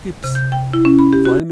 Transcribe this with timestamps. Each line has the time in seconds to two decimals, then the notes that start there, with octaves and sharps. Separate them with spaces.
0.24 C3
0.35 G6
0.52 G5
0.73 E4
0.85 C#4
0.99 B5
1.13 G4
1.25 F#4